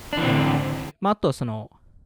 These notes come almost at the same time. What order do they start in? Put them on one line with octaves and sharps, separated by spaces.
D4 E3 C4 D3